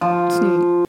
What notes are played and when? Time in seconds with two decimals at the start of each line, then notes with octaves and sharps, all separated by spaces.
0.01 F3